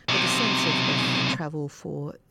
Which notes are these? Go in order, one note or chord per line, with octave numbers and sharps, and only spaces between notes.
B1 C3